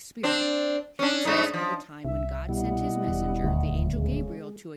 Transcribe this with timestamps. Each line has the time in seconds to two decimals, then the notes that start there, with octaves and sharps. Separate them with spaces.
0.23 C4 D4
0.99 C#4 D4
1.25 G#2 A3 D#4
1.54 F3
2.05 C2 E5
2.49 B2 G3 E4 D5 D#5 F#5
3.07 E1
3.44 D#1 D2
3.96 B1 F2 C#3 G#3